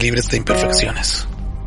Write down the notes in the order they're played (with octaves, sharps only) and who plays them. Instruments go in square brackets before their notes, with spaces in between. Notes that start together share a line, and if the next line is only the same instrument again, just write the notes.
[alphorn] F#3 [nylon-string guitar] D#5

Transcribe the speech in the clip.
libres de imperfecciones.